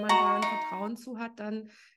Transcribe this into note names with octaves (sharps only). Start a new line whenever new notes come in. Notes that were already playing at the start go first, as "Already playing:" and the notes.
Already playing: D#5
F#4 A#5
D#4